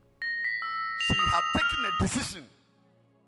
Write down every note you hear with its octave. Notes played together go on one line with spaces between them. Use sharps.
A#6
B6
E6
F7
D#6
F6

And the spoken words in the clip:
she had taken a decision